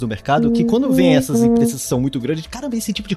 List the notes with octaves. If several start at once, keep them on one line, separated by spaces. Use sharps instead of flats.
A#3
C4
A#3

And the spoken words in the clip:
do mercado que quando vem essas empresas que são muito grandes, caramba, esse tipo de